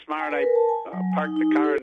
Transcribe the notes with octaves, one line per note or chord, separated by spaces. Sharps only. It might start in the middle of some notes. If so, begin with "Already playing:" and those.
G#5
B4
A#4
A5
G#5
F#3
G#5
D#4
D#4
G4
A4